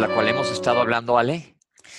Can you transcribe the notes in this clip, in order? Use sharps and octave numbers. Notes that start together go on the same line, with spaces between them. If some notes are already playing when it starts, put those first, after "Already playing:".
Already playing: G2 F#3 C#4 E4
D5
D5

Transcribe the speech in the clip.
la cual hemos estado hablando, Ale.